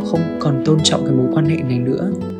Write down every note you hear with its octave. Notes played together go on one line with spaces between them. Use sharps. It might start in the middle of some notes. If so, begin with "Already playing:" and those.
Already playing: B3 B4
B3
B3
E4
A4
B3
E4
E4
E4
E3
B3
B3
F4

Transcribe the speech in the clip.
không còn tôn trọng cái mối quan hệ này nữa,